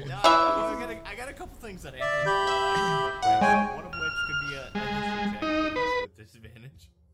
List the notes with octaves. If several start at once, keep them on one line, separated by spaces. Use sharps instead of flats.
E3 E5
D5 E5
G4 B5 G6
E5
A2 F#5
G#3 C#5 G5 G#5
F6
G#3
D#4
B4